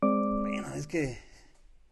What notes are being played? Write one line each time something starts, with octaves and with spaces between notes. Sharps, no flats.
G#3 C4 D5 D6